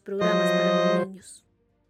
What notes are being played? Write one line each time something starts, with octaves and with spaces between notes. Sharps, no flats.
F3 F#3 C5 D#5